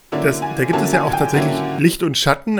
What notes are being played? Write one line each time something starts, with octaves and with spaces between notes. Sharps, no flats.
D3 F#3 A#3 C#4 E4 D5
G#5
D3 F#3 A#3 C#4 E4 A5
G#5
G5
D3 F#3 A#3 C#4 E4